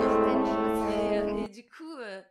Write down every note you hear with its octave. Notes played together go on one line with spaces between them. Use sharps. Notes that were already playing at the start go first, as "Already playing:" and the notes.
Already playing: A2 G#3 A3 C4
A3
G#3